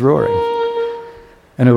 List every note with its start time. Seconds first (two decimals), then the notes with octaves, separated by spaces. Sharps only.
0.20 A#4